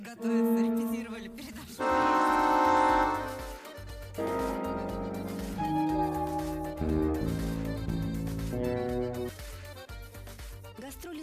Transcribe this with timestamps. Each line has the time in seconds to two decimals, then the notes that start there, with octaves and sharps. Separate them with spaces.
0.19 A3 A#3
1.79 C4 D4 D#4 F#4 A4 C5
4.18 F#2 G#3 C4 E4 A#4 D#5
5.58 D#3 D#4 G#5
5.92 F#4 D5
6.81 D#2
7.21 A1
7.88 A1
8.53 B2